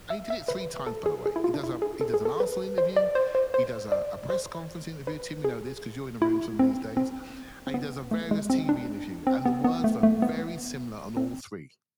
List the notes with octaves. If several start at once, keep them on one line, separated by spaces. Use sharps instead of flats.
E5
E5
B4
A4
G#4
G#4
E4
F4
D4
E4
G#4
A4
G#4
A4
B4
C5
D5
C5
C5
C5
D5
C5
B4
G#4
E4
C4
C4
C4
B3
A3
G#3
C4
D4
C4
B3
B3
A3
A3
B3
C4